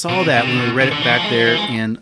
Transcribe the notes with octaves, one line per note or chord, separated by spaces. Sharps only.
B2
C3
C3
D3
B2
D3
D3
E3
F3
G#3
F3
E3
G#3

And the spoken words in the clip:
saw that when we read it back there in